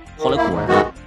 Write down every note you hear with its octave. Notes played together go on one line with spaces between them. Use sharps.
D#3
A#3 E4
G#2
D#3 G#3 B3 F#4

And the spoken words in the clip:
后来果然啊，